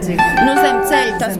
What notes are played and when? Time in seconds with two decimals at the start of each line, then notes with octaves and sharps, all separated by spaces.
0.19 G5 A5 A6
0.37 G4 G5 G6
0.56 G4 F#5 F#6
0.74 G4
0.93 G4 A5 A6